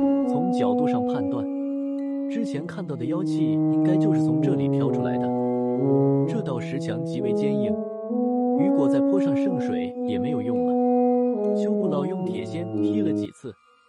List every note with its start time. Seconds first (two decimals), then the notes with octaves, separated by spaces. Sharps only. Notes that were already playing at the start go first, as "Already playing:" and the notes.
Already playing: C#4
0.23 B3
1.16 C#4
2.55 E3
3.01 D#3
4.41 C#3
4.87 B2
5.79 C#3
6.25 E3
7.18 G#3
7.64 A3
8.10 B3
8.56 C#4
9.49 B3
9.96 B3
10.42 B3
11.34 G#3
11.81 F#3
12.26 A2
12.74 G#2